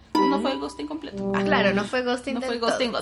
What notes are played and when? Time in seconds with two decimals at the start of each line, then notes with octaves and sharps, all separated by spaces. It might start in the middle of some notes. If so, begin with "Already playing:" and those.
0.15 D#4 G4 B5
1.13 B1 G3